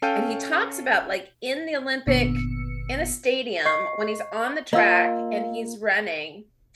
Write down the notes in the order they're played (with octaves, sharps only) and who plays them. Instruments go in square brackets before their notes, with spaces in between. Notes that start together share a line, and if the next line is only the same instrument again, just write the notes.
[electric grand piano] C#4 A4 F5 G5 G6 D#7
[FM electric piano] G1 A#2 D3 B3 E6 C#7
[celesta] D#5 C#6 C7
[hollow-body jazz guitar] A#3 F4 [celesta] D#5 F5 E6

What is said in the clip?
And he talks about like in the Olympic, in a stadium, when he's on the track and he's running,